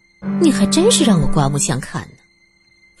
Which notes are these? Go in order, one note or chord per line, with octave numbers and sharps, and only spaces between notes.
D3 G3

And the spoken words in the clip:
你还真是让我刮目相看呢。”